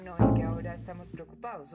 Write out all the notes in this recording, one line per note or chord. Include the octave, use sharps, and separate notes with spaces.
A#1 A2 G#3 C4 C#4